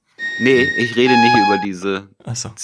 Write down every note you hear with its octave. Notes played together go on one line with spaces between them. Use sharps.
A#6
G#5